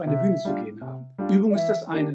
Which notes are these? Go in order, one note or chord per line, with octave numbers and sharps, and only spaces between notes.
C3 E5
G3 D4 F4
C3
G3 D4 F4
D5
E3 E5
A#3 D4 G4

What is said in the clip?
eine Bühne zu gehen haben. Übung ist das eine.